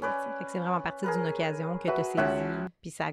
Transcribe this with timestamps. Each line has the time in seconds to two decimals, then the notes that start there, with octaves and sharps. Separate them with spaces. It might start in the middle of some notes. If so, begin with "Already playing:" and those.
0.02 C#4 B4 D5
1.04 G#4 A#4 B4
1.88 F#4 B4 E5
2.17 C#2 C#5 E5 F#5 A5